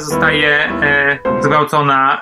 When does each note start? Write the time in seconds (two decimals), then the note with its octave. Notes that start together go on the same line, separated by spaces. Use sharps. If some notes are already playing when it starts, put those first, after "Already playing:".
0.10 D#2 D#3 G3 B3 E4 B4
0.67 D#2 D#3 G3 B3 E4
1.25 C#2 B2 G3 B3 E4 C5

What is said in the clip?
zostaje e, zgwałcona